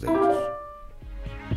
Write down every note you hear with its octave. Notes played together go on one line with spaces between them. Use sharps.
E4
G4
F5
D5